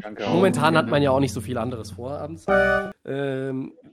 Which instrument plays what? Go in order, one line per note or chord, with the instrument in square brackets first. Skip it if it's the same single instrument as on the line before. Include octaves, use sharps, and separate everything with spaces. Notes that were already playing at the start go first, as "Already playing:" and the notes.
[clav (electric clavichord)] A2 [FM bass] B3
[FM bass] F#2
[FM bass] B1 [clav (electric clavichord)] G3 [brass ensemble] D5 D#5 F#5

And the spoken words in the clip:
Danke auch. Momentan hat man ja auch nicht so viel anderes vor abends. Ähm,